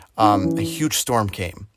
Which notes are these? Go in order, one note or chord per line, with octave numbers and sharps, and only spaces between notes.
D#4
C#4
E3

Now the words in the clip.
um, a huge storm came.